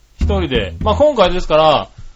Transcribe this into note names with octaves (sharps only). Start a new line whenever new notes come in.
D#2
E2
E2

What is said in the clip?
一人で。まあ今回ですから、